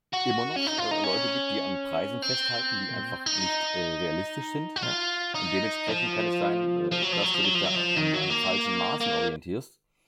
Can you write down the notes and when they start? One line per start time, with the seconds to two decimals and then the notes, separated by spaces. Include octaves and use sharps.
0.13 F#4
0.56 C#4
0.67 D#4
0.78 F4
0.91 D#4
1.04 C#4
2.22 C4
3.26 D#4
4.76 F#4
4.83 F4
5.35 D#4
5.88 F3
6.92 F3
7.02 F#3
7.12 F3
7.23 F#3
7.34 F3
7.44 F#3
7.55 F3
7.65 F#3
7.76 F3
7.97 D#3
8.14 F#3
8.30 A#3
9.01 A#3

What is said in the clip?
immer noch äh, Leute gibt, die an Preisen festhalten, die einfach nicht äh, realistisch sind. Ja. Und dementsprechend kann es sein, äh, dass du dich da an, an falschen Maßen orientierst.